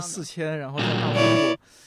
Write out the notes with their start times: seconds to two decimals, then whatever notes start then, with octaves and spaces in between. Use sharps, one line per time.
0.79 A#2 F#3 G3
1.15 E4 C#5 D5